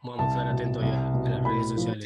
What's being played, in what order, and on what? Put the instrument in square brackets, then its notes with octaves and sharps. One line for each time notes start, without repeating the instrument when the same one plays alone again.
[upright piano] C2 A5
B2
C2
B2
A2 B5
F3